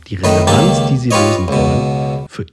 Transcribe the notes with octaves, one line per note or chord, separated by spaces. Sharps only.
A2 D#3 B4 D#5
C#2 D#3 A#3 G4 E5 A5
F4 G4 B4 C#5 D#5
C#2 B2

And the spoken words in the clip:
die Relevanz, die Sie lösen wollen, für